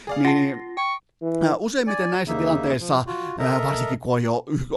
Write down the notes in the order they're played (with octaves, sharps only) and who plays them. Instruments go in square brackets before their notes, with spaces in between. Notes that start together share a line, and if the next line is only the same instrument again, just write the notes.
[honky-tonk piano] G#4 D5 F5
[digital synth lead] F4 [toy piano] F#5 A5 [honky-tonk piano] A#6 C7
[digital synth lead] G5 [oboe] C#6
[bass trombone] E3
[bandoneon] D5 G#5
D#2 C#3 A#3 D#4 E5
F3
F4 F#4
A4 A#4 D#5 E5 A#5